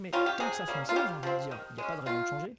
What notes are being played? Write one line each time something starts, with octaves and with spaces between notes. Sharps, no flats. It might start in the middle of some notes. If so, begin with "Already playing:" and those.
D#3 G3 C#4 F4
G4
C3 G#4
G3 A#3 C#4
F4
C#3 G4
F3 C4
D#3
G#3 C#4
D#3 F4